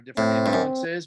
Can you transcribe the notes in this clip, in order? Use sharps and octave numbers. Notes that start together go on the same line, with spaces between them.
A2 C4
G2
F#2